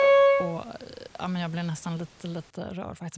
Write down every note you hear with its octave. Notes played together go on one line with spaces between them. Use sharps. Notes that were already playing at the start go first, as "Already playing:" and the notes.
Already playing: C#5